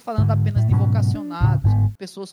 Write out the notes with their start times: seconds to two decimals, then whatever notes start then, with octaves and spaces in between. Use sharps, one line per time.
0.18 G#2 D3
0.56 A2 A3
0.70 G#2 B2 F#3 C#4
1.14 D4
1.41 D2 A2 C#3
1.64 G1 G#2 B3